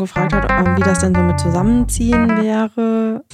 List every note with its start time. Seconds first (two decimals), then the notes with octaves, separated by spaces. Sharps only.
0.16 D#3 D4
0.32 G#1 C#4
0.49 G3 C4
0.65 F#2 C4
0.81 F3 C#4
0.98 F2
1.14 F2 D4
1.31 C#3
1.47 C3
1.64 G1
1.80 G1
1.96 F2
2.13 F#3 D#4
2.29 E4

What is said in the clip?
gefragt hat, ähm, wie das denn so mit Zusammenziehen wäre,